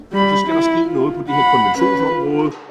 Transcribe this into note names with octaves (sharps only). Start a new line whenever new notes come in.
G3 B5
E4
F4
F#5 B5
C#4 B4
F4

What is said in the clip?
jamen, så skal der ske noget på det her konventionsområde.